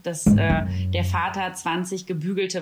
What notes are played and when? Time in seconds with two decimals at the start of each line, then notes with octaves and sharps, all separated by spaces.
0.26 G#2
0.50 F#2